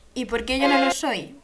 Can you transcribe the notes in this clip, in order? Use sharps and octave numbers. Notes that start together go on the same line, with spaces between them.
F4 G#4 C5 F5